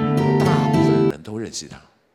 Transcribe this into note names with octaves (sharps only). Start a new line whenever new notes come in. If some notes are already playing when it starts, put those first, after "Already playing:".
Already playing: E2 D3 A3
G4 A#4
G4
F4 A4
E4 G4